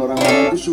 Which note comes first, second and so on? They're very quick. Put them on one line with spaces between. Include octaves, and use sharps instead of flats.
E4 D4 C#4 A4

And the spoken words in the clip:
orang Malang itu